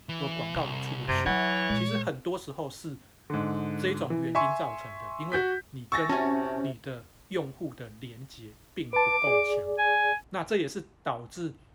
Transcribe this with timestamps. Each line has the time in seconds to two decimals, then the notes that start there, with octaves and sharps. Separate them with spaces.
0.09 E3
0.55 C2 C4
1.08 F#2 C3
1.26 E3 F#3 C#5 E5 F#5
1.70 A#2 G#3
3.30 G#2 D3
4.10 E3
4.35 E5 G#5 C6 C#6
5.32 F#4 G6 B6
5.92 E5 G5 G#5 C#6 E6 A6 A#6
6.09 C3 C#4 E4 F#4 G#5 A5
8.93 B4 A5 D6
9.24 G#4 D5
9.78 G#5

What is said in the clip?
我广告也出不去。其实很多时候是这种原因造成的，因为你跟你的。用户的连接并不够强，那这也是导致